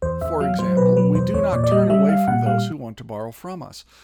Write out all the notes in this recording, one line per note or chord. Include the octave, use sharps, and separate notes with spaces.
E2 C5
E2 E5
F#3 F5
F#3 C5
B2 B4
F#3 B4
E2 C5
E2 C#5
A#2 D5
D5
G3 D#5
G3 E5
G3 F5
A#2 F#5
G3 F5